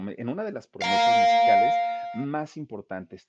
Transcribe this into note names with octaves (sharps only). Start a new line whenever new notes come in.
F5 A#5